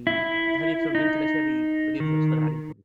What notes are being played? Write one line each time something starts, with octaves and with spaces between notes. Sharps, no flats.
E4
D#4
D#3